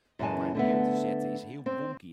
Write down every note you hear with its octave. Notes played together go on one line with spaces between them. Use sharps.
F#2 C#3 E3 G#3 G#5 A5
D3 A3 B3
C4